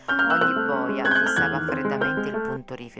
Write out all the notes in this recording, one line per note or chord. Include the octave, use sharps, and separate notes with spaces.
C#4 F6 G6
F6 G6
A#3
E6 F#6
C4 E6 F#6
A3
C#4
G#3
C4 F#6 G#6
G6
F#6 G#6
A3
F6 G6
E2 F#6 G#6
D#3
C4
G#3
C4 F6 G6
G#3
A3